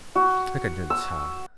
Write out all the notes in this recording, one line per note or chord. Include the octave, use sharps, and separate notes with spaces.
F#4
E6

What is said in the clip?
他感觉很差。